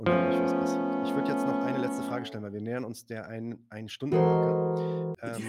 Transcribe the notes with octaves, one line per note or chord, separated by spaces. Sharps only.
F3 A3 B3 C#4
E3 G#3 F#4 A4 A#4 C5